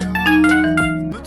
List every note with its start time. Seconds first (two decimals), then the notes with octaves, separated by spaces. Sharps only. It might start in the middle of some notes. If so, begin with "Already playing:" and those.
Already playing: F#3
0.15 A5
0.26 D#4 G#5
0.44 F5
0.51 F#5
0.64 E3
0.77 F5